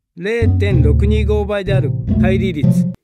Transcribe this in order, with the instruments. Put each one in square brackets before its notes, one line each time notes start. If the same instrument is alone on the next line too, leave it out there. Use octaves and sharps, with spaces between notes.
[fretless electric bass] F#2 B3
D2 A2 C3
A1 C3
C2 F2 B2 A3
C3 F3 F#3